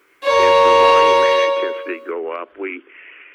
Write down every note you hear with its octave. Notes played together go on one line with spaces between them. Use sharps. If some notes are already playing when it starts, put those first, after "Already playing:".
A#4 C#5